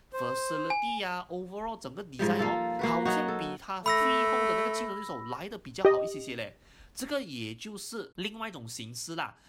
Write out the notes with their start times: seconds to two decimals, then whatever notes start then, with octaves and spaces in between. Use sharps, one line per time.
0.13 C5
0.70 G#5
2.19 G#2 F3 G3
2.39 A#3 F4 A4
2.79 A#3 F#4 B4
3.05 F#3 D#4 F#4
3.28 A4
3.86 A3 B5 E6 A#6
5.85 G4 D#5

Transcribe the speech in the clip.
Facility 啊，overall 整个 design 哦，好像比他 freehold 的那个竞争对手来的比较好一些些嘞。这个也就是另外一种形式啦。